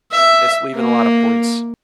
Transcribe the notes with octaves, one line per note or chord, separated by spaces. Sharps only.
E5
A#3